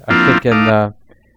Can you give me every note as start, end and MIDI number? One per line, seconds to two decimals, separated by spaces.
0.10 0.38 53
0.10 0.38 58
0.10 0.38 60
0.10 0.38 62
0.10 0.38 64
0.10 0.38 65
0.51 0.70 57
0.51 0.70 63
0.51 0.70 77
0.51 0.70 86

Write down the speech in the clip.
I think in the